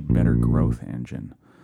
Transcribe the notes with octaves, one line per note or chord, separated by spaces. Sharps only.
A#1